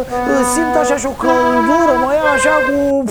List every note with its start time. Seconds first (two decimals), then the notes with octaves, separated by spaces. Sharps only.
0.11 B3
1.22 E4
2.23 C5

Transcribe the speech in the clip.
uh, simt așa și o căldură, mă ia așa cu...